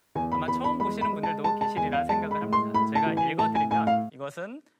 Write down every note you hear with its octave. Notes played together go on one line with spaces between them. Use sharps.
E2 G#5
B5
E2 B5
B5
G#3 B5
B5
G#3
A5
G#3 A5
A5
E2 G#5
F5
G#3 A5
B5
A2
C6
A2 B5
A5
E3
G#5
A2 A5
G#5
A2 G#5
F5